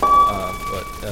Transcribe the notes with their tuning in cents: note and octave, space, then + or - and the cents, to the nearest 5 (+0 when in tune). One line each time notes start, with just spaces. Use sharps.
D6 -45